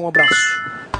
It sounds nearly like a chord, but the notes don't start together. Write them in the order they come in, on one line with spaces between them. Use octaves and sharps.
A6 C7 F#7 E6 F#6